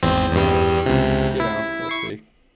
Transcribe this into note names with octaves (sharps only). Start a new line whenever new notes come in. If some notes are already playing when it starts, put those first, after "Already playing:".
G#1 E2 C4
E2 G2 G3
C#2 C3
E4
C#6 C7